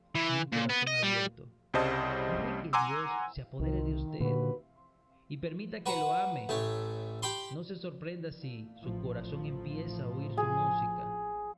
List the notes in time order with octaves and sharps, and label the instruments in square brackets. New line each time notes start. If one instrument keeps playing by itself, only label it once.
[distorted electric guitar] E3
A#2
B3
D#5
G3
[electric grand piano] C2 C#3 G3 C5 D#5 A5
F#5 G#5 A#5 C6 D6 E6
[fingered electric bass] C2 [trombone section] D#3
[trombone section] D#2 F#4 B4 [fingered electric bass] A#2 D3
[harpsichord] F#4 B4 F#5 A#5
A1 A3 C#5
G4 G5 B5 C6
[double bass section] A1 F3
[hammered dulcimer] G#4